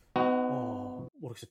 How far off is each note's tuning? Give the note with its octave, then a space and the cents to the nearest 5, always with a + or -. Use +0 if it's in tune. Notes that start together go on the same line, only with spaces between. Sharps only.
B3 +35 D#4 +0 F#4 +0